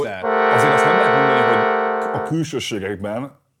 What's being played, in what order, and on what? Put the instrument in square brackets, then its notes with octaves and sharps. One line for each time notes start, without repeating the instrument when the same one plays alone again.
[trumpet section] A3 G4 A#4 C5 F#5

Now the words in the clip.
Szóval azért azt nem lehet mondani, hogy a külsőségekben